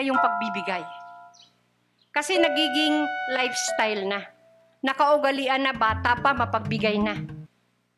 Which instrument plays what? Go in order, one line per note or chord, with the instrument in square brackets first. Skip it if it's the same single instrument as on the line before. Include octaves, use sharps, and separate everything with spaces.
[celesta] F5 A5 B5 E6 F6
[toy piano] D5 [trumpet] F#5
[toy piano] E5
[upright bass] C#4
F2
D3
G2
D3
G3
D#4
D#3
D#3